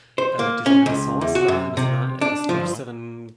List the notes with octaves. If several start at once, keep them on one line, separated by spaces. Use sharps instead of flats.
C5
A#3
C#4
C#2
E2
F#4
F#2
C3
D4
F3